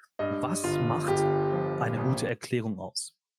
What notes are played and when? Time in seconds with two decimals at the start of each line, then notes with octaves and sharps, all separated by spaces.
0.19 G2 D#5
0.64 G1 F4
1.08 G1 G4
1.53 F3
1.97 A#1